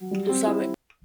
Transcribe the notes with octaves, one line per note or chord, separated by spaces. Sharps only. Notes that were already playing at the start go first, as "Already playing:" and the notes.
Already playing: F#3
G3
C4
E4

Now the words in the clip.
tú sabes